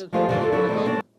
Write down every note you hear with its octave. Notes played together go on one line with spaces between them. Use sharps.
F3 G#3 A3 F4 G4 C5
E2 G#2 D3 F3 G#3 D5
F4 A4
F#3 E4 F#4 A4 D5
D#3 A3 C4
C4 D4 C#5